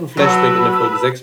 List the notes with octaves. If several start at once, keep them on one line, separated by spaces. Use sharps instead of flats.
F#3 F#4 B4 A5 E6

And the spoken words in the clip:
ein Flashback in der Folge 6